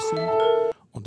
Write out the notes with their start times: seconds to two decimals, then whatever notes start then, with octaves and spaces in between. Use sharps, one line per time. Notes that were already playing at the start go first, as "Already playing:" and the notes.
Already playing: A4 A5
0.17 E5
0.28 A4
0.40 A#4